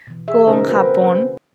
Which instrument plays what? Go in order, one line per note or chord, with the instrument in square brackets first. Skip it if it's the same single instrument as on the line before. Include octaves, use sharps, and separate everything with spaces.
[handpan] B2 E3
[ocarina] G#4 [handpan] E5
[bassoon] G#2 [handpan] C#3 A#3 C#4 [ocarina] A#4
[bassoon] C4 [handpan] F#4 B4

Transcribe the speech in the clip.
con Japón